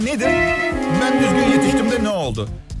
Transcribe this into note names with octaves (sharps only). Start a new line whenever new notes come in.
D#4 F4 E5
C4 C#4 G#4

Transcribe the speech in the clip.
Nedir? Ben düzgün yetiştim de ne oldu?